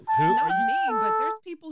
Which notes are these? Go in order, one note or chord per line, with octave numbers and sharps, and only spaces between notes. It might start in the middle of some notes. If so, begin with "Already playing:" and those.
A5
G5
A4